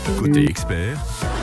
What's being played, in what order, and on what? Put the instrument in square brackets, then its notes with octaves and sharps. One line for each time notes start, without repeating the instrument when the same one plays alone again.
[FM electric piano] G3
D3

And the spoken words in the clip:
Côté expert,